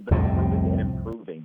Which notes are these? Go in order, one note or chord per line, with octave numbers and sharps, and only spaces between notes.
C2 F2 A2 C3